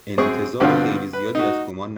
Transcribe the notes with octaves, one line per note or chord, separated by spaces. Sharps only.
F#2 C4 G#4 C#6 D#6
G2 B2 D3 B3 C4 F4
B4
D#4 F#4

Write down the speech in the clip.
انتظار خیلی زیادی از کمان